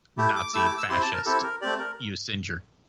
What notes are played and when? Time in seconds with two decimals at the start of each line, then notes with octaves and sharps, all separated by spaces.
0.18 A3 E4 G4
0.36 D6
0.54 A3 E4 G4 E6
0.65 D6
0.78 E6
0.90 C4 E4 G4 C6
1.02 A5
1.13 A#4
1.25 C4 E4 G4 A4
1.43 A#4
1.61 A3 C4 G4 D5
1.79 A#4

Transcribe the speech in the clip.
nazi fascist you send your